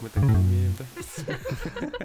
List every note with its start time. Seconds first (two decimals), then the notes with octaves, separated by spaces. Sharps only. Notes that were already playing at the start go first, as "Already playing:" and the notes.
0.17 G2
0.23 C#3
0.28 A2
0.34 F#2